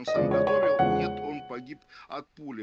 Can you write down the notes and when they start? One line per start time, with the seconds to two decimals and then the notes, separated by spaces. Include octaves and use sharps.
0.07 D#5
0.16 E2 C#3 F3 G#3 D5
0.31 C#5
0.47 C#5
0.63 C#5
0.79 E2 C#3 F3 G#3 F#5